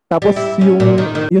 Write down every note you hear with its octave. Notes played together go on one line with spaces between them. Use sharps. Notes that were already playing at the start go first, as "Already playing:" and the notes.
G3
E4
C#4
A#2
D#3
D#3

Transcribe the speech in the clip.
Tapos yung yung